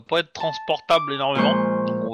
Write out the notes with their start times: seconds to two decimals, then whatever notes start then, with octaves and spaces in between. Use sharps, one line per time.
0.40 A5
0.93 D6
1.35 A#2 F3 G#3 C5 C#6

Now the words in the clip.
pas être transportable énormément. Donc on